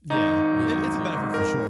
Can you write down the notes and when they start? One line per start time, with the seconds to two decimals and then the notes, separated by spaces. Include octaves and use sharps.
0.10 G#1 D#4
0.31 G#2
0.52 F#3
0.72 G#1
0.93 G#1
1.14 G#2
1.34 F2 A#4